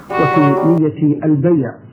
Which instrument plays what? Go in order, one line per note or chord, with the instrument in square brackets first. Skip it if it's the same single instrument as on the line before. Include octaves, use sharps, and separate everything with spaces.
[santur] G3 [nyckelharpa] F#4
[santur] F#3
G3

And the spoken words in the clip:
وفي نية البيع